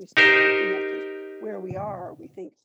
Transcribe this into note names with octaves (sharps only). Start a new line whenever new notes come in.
D#4 G4 A#4 C5